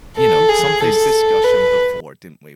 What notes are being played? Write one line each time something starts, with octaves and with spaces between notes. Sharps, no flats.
A4
G#4
A4
B4